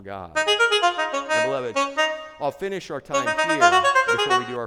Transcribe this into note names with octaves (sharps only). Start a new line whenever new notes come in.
D#4
G#4
A#4
G#4
F4
D#4
C#4
D#4
C#4
D#4
C#4
D#4
D#4
D#4
F4
F#4
C#5
C5
A#4
G#4
F#4